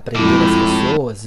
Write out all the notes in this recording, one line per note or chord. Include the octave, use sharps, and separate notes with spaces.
F2 A2 G#3 E4 D6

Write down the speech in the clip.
prender as pessoas,